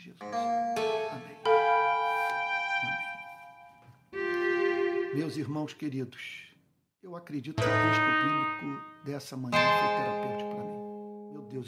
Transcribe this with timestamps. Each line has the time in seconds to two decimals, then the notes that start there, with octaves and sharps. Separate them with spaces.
0.21 G#2
0.33 A#3
0.76 A3 G#5 A5
1.46 A4 F5 G5 G#5 B5
4.14 F4 G4
7.58 A2 D#4 B4
9.52 G#3 C5 G5 A5